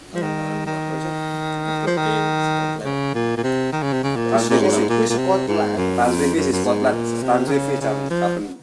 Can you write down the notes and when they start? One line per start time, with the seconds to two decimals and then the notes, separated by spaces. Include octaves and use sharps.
0.15 F3
0.22 D#3
0.66 D#3
1.87 F3
1.97 D#3
2.84 C#3
3.15 A#2
3.37 A#2
3.43 C3
3.72 D#3
3.82 C#3
3.93 C3
4.03 C#3
4.16 A#2
4.50 A#2
4.60 G#2
4.89 A#2
5.10 A#2
5.18 C3
5.47 G#2
5.77 F#2
6.06 F2
6.36 F#2
6.53 F#2
6.64 G#2
6.93 A#2
7.23 C3
7.48 D#3
7.52 C#3
7.81 C#3
8.10 F3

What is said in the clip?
Alun-alun lor. Kok iso? Ngeblokke spotlight. Trans TV sih. Kuwi spotlight. Trans TV sih spotlight. Trans TV jam saben